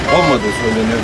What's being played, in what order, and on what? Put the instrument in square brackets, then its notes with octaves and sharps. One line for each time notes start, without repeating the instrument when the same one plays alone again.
[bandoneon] C#5 F5 C6 F6
B5